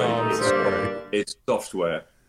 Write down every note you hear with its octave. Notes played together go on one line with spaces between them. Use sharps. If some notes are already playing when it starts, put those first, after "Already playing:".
Already playing: G2 D#3 A3
D#4
G2 D3 G3 A#3 D4 C5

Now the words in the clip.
Oh, I'm it's, sorry. it's software.